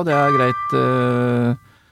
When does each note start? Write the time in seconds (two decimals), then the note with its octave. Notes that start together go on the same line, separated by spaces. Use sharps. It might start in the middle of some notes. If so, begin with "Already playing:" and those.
0.10 D6 G6 B6